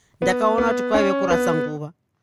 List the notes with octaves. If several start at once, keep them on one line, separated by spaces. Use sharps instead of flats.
B3
B3
C#4
B3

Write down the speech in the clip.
ndakaona kuti kwaive kurasa nguva.